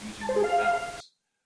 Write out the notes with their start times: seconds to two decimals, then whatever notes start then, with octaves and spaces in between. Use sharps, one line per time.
0.21 A5
0.29 C5
0.36 G#4
0.44 F5